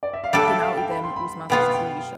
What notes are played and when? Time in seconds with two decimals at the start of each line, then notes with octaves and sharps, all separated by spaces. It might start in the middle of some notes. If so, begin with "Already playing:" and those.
0.03 D5
0.13 E5
0.24 F5
0.33 G3 D4 A4 G5
0.47 E5
0.62 F5
0.77 G5
0.91 B5
1.04 C6
1.16 B5
1.50 B2 B3 F4 G5
1.62 F5
1.74 G5